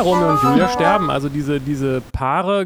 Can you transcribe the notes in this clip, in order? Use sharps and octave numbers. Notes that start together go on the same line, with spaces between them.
D4 B5
G#4 D6
B3 E6
B3 E6
D4
G#5
G#4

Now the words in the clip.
Romeo und Julia sterben. Also diese, diese Paare,